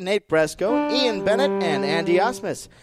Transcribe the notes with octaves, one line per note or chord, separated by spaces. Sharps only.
D4
G3